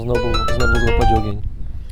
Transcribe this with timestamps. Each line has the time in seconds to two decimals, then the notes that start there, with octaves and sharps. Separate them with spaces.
0.15 B4
0.34 E6
0.48 D5
0.60 F6
0.75 G#5
0.87 A#3
1.01 G5
1.16 D5